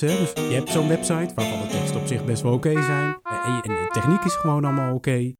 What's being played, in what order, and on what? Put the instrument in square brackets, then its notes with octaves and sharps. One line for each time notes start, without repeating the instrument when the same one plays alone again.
[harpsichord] A#3 C4 B4 C#5 G5
D#3 B3 G4 A#4
B1 C3 F3 F#4 A5
A#2 F3 A3 A4 F5
D3 F#3 G#3 C4
[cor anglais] F#4
F4
A4
F4
D5
E4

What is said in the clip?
Hè, dus je hebt zo'n website waarvan de tekst op zich best wel oké zijn. En, en, de techniek is gewoon allemaal oké.